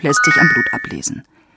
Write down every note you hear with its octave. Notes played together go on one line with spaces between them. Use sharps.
D#6
F#6
C#7
A#6
A6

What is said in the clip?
lässt sich am Blut ablesen.